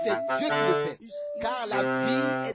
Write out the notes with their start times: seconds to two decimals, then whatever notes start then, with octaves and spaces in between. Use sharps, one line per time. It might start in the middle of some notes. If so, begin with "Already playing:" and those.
Already playing: E5
0.09 A2
0.29 C3
0.50 D3
1.10 D5
1.73 C3 C5